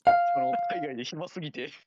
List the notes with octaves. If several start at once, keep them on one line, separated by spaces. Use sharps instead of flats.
F5